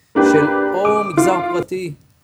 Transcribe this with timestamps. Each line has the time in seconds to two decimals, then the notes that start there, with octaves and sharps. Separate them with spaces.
0.15 A#3 D4 G4 B4
0.85 D6
1.17 F4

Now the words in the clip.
של או מגזר פרטי